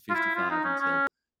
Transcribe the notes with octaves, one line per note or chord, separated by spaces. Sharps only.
F4
E4
F4
D#4
C#4
C#4